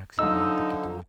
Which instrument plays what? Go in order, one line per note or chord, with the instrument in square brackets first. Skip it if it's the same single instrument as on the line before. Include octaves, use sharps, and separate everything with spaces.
[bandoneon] D3 F3 [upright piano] F#3 D#5 [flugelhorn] D#4 [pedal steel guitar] E6